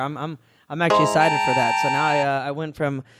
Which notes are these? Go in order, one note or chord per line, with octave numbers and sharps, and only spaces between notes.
G#3 E4 G#4 C5 A#5
G5 A5 A#5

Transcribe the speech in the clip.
I'm I'm I'm actually excited for that. So now I uh, I went from